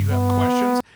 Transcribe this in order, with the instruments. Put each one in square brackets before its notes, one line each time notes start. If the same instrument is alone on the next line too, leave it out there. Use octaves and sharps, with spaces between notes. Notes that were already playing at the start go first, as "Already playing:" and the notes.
Already playing: [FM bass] G2
[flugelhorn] B3